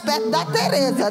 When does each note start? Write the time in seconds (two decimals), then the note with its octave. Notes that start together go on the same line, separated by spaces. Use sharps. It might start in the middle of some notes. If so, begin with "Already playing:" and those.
0.03 A3
0.14 A4
0.31 E3
0.45 D3
0.58 F#3
0.76 C#4
0.90 C4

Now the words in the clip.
perto da Tereza,